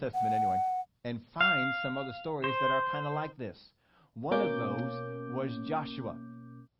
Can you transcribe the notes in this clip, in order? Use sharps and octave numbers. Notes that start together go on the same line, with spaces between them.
F#5
F5
C5
B2 A#3 C#4 D6 G6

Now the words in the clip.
Testament anyway and find some other stories that are kind of like this. One of those was Joshua.